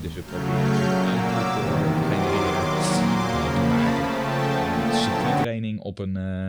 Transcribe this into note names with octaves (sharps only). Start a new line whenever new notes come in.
C#3 F#3 A3 F6 G6
F6 G6
A#2 F#3 A#3
D6 E6
E2 C3 D#3
E2 C3 D#3 F#3 C6 D6
A#2 F#3 A#3 B5 C#6
C6 D6
C#3 F3 A#3 A#5 C6
A5 B5
C#3 F3 A3 G#5 A#5
G5 A5
A#2 F3 A3 F#5 G#5
G5 A5
F#2 D3 F#3 B3 G#5 A#5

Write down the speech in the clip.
dus we proberen veel output te genereren. doen we eigenlijk noem het circuittraining op een,